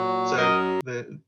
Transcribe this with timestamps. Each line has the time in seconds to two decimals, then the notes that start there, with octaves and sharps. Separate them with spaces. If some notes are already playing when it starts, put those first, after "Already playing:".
Already playing: A#2 F#3
0.37 F#2 F#3 A#4 D#5